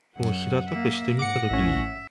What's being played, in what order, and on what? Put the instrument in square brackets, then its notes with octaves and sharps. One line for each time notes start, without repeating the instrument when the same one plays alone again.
[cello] F#2 [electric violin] F#5
[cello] A#3 E5
[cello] G#2 [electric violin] F#5 A#6 [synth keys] D6 C#7
[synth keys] A1 C#4 [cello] E5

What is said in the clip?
こう平たくしてみたときに、